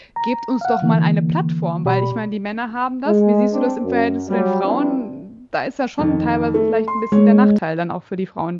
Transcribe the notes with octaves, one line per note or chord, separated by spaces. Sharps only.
A#5
F5 F#5
D3 E3 A#3
B2 G4 D5 B5
G#3
C4 D4
F#2
F#3 G3
F3 G3 B3 C4 D4 E4
F2 D#3
A3
C6
G#3 C#5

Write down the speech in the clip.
gebt uns doch mal eine Plattform, weil ich meine, die Männer haben das. Wie siehst du das im Verhältnis zu den Frauen? Da ist ja schon teilweise vielleicht ein bisschen der Nachteil dann auch für die Frauen